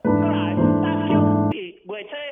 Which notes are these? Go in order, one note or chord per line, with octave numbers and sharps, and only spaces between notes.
G#2 E3 A3 D4 B4
G#2 E3 A3 D4 C5
G#2 E3 A3 D4